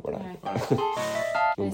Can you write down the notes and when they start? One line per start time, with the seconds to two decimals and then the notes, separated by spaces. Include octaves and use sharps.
0.46 G5
0.78 G#4 A4 C6
0.97 A2 F#3 D#5
1.15 D5 E5
1.35 F5 A5 D#6 F6